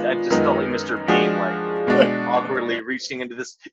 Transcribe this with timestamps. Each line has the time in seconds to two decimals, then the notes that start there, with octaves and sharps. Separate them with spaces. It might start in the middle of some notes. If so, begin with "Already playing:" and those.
Already playing: D#3 G#3 B3 D4 F4
0.30 F#2 D#3 G#3 B3 D#4
1.08 F3 G#3 D4 F#4 G#4
1.87 B2 G#3 D4 F#4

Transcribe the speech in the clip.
i just felt like mr bean like awkwardly reaching into this